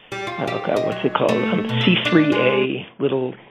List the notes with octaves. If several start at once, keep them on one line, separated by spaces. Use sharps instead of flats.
G3
F4
G4
D#5
F#3
A3
B2
E5
D4
G#3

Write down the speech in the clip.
uh, okay, what's it called? Um, C3A little